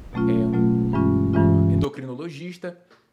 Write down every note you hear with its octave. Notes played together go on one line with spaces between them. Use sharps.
B2 F#3 A3 C#4 F4
B2 F#3 A3 C#4 F4
G2 E3 G#3 C#4 F4
G2 E3 G#3 C#4 F4